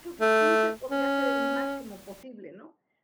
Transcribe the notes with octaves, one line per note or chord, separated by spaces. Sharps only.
A3
C#4